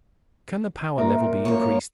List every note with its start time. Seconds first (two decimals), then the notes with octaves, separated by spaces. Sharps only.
0.98 A#2 A#4 E5
1.45 F#2 A#3 C#5